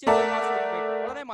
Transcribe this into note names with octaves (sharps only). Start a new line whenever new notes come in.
A3 A#4 D5 E5 F#5 A5